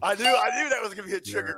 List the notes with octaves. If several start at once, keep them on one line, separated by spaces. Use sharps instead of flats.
F#5 F7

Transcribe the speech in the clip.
I knew I knew that was gonna be a trigger Yeah.